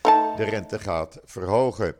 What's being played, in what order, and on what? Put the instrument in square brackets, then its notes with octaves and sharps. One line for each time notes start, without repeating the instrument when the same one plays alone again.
[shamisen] A3 D#4 A5